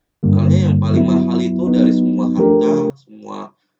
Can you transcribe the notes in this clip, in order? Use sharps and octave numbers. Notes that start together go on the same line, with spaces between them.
G2 D3 G3 A#3
F#3 B3 E4
F#3 B3 D#4
F3 A3 D4 G4 A#4